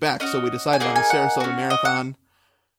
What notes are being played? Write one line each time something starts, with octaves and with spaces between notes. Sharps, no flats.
C#4 F#4 D#5
G#5
A#3 D#4 G#4 F#5
G#5
F#5
C#4 F#4
D#5
F#5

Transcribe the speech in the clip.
back. So we decided on the Sarasota Marathon.